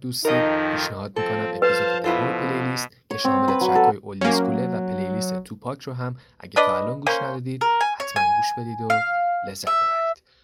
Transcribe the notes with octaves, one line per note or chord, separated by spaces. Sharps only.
F2 D#3 F3 D#4 A#4 D#5
F3 C4 A4
B4 C5 F5 A5
B2 E4 F4 A4
C#5
C4
B4
F#3
A4
F#3 A#3 C#4
D4 B4 D5 D#5
A#3 C#4 C5
A#4
G#5
C#5
G#5
F5
E5